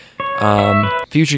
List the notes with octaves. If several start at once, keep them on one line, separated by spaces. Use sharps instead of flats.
C#5
E5
B4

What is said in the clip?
um, Future